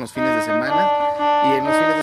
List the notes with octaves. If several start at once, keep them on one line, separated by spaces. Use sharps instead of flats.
D#4
D4
D4
D#4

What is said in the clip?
los fines de semana y en los fines de